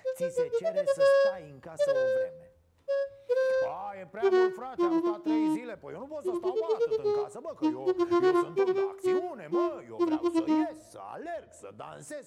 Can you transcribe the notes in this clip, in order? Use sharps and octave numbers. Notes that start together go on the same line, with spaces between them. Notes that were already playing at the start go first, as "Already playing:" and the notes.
C5
C5
B4
A#4
E5
D5
C#5
C#5
D5
C#5
C5
C#5
B4
C5
G4
F#4
F4
E4
F4
D#4
F#4
F4
F#4
A4
A4
A#4
A4
G#4
D#4
F#4
F4
F4
F#4
F4
G4
F#4
G4
F#4
F4
F4
E4
D#4
F4
E4
D#4